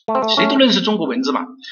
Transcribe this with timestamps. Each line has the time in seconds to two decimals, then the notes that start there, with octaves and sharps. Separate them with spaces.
0.08 A3
0.15 C4
0.22 A3
0.37 A3 C#4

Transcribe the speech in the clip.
谁都认识中国文字嘛。